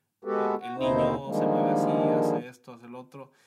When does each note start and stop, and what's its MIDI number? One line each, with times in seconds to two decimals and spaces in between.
0.25 0.55 56
0.25 0.55 59
0.25 0.55 66
0.25 0.55 67
0.25 0.55 69
0.25 0.55 71
0.59 0.76 66
0.78 1.15 39
0.78 1.15 47
0.78 1.15 60
0.78 1.15 63
0.78 1.15 64
0.78 1.15 72
1.25 2.37 50
1.25 2.37 51
1.25 2.37 53
1.25 2.37 55
1.25 2.37 56
1.25 2.37 58